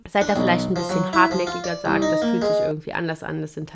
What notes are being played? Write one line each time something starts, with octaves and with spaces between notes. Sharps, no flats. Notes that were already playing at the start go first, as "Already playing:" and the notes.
D4
B1
F3
F#3
E4
F3
F4
D5
C2
D#4
A#3
G#3